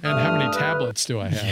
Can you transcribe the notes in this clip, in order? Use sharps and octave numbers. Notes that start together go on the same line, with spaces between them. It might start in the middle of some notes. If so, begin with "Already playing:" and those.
G2 A3 D#6 F6
B4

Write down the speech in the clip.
And how many tablets do I have?